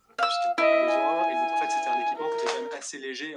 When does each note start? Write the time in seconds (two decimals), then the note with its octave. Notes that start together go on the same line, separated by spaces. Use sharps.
0.19 F5 E6
0.58 E4 D#5 E5
0.90 G#5
2.16 A#4